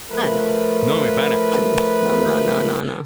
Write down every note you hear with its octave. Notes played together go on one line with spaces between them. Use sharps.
F3 A3 A#4 B4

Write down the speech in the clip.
Ah, no. No, mi pana. No, no, no, no, no.